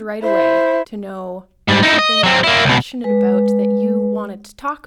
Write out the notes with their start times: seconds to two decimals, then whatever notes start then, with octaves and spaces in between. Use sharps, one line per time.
0.23 E4 C5
1.69 G#2 G3
1.83 D#4 E4
1.99 D#5
2.24 F#3 C4
2.44 A#3 E4
2.65 C#2 B2
3.04 G#3 B4